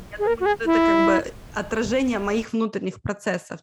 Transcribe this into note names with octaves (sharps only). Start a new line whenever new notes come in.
G#4
A#4
F#4
G#4
E4